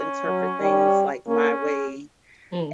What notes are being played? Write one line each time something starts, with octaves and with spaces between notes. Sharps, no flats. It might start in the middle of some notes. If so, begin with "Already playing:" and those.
Already playing: C#4
F#3
G3
A#3 C#4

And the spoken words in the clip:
interpret things like my way mm-hmm.